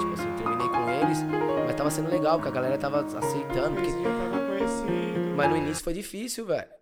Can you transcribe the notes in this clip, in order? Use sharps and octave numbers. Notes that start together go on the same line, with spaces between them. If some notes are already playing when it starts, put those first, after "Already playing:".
Already playing: F2 G#3 C#6
F4
F4 D#6
C#6
F4 G#5
F5
D#3 G#5
F4 G#4
A#4
C#5
D#3 D#5
D#3
D#4 C#5
G#2
D#4
D#4
C#3 A#4
F4
F4
A#3
C#4
A#3
F3
F3
F2 G#5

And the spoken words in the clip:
Tipo assim, terminei com eles, mas tava sendo legal, porque a galera tava aceitando. Porque... Esse já tava conhecido. Mas no início foi difícil, velho.